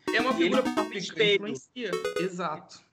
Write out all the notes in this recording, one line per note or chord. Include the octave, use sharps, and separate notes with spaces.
D#4 F#4
B3 D#4
A3
A3 C#4
B3 D#4
D#4 F#4
F#4 A4
G#4 B4
G#4 B4